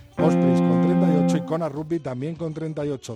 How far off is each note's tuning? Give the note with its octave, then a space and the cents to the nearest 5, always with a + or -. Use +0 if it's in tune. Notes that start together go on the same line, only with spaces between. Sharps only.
F3 +0 C4 +10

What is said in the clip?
Ospreys con 38 y Kona Rugby también con 38.